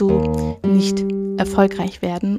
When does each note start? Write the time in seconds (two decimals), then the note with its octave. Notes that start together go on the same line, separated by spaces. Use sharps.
0.09 D#2
0.64 G3